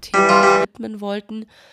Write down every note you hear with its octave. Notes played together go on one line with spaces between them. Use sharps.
E3 G3
F4
G3